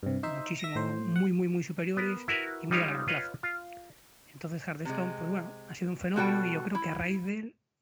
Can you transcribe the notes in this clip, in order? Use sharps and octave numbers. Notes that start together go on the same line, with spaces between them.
G2 C3
D#4 C5 E5
E5 A#6
A2 C5
F#5
B3 A#4
E4 F#4 A#4 B4 E5
G3 G#3 D#4 F4 G4 C#5
F4 B4 C#5 D#5
F4
C3 G#3
B2 G3 F#4 A4 D5 G5
E4